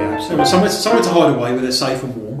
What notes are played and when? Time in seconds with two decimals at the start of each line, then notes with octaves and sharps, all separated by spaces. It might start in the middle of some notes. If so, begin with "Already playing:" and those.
Already playing: D#4 A4 C5
0.13 A5
0.39 F4 C5 G5
0.90 F4 A#4 F5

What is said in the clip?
yeah, They want somewhere, somewhere to hide away where they're safe and warm.